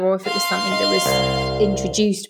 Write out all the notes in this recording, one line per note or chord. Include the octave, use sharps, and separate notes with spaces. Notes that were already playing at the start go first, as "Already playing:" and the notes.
F5 C6
D#5
C2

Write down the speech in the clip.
or if it was something that was introduced